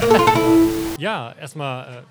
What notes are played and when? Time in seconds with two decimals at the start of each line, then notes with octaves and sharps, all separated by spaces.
0.02 A#3
0.10 A4
0.19 F4
0.27 A4
0.35 E4